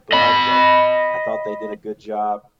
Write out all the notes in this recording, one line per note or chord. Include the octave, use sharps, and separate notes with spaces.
D#5 B5